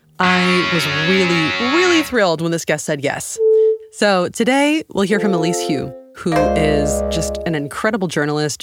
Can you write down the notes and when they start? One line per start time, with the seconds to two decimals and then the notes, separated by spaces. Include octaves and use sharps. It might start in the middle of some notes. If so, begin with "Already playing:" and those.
0.24 F#3 C#4
3.38 A4
5.11 C4 F4 A4
6.32 C#2 G#3 A#3 C5 D5